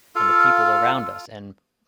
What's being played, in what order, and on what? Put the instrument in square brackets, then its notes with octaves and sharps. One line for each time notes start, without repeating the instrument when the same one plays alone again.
[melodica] F4 A4 F5